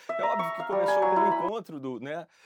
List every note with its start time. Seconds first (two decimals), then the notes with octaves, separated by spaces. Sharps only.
0.09 E5
0.23 A#5
0.39 C#6
0.60 F5
0.72 G3
0.88 G#5
1.02 F#3
1.16 E4
1.31 B5